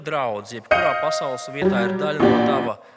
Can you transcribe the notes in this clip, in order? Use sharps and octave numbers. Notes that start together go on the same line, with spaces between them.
D#5 F5 G6 C#7 D#7
F#3 G3
A1 A#2 D4 F#4 G4 D5